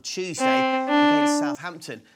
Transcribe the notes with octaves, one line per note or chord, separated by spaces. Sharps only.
C4
D4